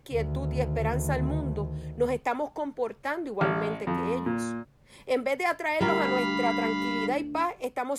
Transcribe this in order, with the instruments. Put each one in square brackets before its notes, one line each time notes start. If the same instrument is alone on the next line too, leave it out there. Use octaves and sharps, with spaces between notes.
[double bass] D2 D#3
[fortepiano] A1
F2
A#2
[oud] D2 F#4 A#4 [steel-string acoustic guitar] G3 [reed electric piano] G4 [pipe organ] F5 B5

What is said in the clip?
quietud y esperanza al mundo, nos estamos comportando igualmente que ellos. En vez de atraerlos a nuestra tranquilidad y paz, estamos